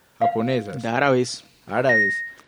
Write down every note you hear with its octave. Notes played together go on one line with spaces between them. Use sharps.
F5
A#6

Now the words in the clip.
japonesas De árabes. árabes.